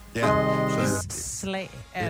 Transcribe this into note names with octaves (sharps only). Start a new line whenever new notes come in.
C3 D#3 G3 G#3 D#5 C6